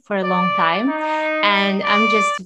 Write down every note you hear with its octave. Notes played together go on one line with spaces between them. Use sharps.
D5
D#4
D5